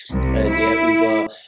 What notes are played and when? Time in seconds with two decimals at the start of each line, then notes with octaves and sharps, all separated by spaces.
0.12 C2
0.47 E4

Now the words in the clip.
äh, der über